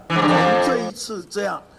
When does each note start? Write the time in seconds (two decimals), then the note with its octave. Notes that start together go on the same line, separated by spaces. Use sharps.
0.10 E3
0.16 G#2
0.22 G2
0.28 F2